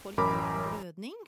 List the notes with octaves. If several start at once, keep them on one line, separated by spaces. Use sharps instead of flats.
A1 F#2 A#4 B5 D6